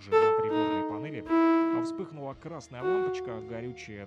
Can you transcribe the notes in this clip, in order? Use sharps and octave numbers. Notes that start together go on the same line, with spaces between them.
A4
D#4
E4
F#4